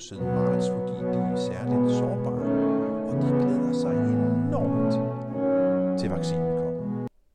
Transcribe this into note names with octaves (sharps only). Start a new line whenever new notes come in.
B2 F#3 B3
B2 F#3 B3
B2 G#3 B3
D#3 A3 C#4
C#3 E3 B3
A2 E3 B3
B2 A3 C#4
D#3 F#3 C#4
E3 B3
B2 G#3